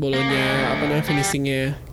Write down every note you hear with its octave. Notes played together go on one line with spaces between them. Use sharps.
A#3
G#3 C#4
D2
G3